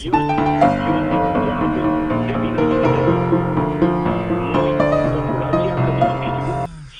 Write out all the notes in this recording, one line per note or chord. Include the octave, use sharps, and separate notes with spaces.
D3 A5
G5
D2
G5
G1 F5
D#3
F2
G1
D#2
D#2
A#1
A#1
D#2 A#4
C5
F1 A#4
F3
F3
D2
F3
A1
F3
D2 C5
C5
D2 D5
D#5
F1
F1
F3 D#5
C2
F1 F5
F1